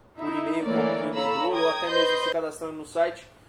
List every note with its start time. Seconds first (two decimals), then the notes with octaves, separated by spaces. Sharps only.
0.18 D#4 E4 E5
0.63 E3 A3 A#3 C#5 D5
1.13 A4 C#5 F5 A#5 B5 E6
1.51 G5 A#5 D#6 G#6
1.88 B4 C5 D#5 C6 G6